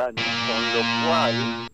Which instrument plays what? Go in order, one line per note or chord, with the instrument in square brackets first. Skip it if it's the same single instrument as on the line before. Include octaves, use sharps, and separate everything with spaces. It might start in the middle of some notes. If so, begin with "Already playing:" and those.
[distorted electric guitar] A#2 A#3